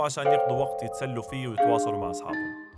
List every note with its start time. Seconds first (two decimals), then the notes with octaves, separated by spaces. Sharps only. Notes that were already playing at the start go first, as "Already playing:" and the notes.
0.25 A4 C5 C#5 F5 G5
1.58 D4 G#4 F5
2.29 D#4 A6